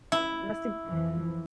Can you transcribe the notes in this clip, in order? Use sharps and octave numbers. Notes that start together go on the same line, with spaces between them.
E4
F2 E3 F3